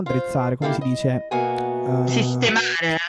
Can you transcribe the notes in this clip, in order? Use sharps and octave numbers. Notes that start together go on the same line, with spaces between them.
F4 C5
A#3 E4 F4 G4 A4 F5
D#5
B2 A#3 B3 F#4 E5 G#5